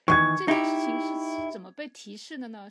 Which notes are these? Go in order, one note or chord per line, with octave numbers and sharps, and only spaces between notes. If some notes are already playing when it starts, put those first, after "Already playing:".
D#3 E3 C#6 G#6
D#4 E4 G4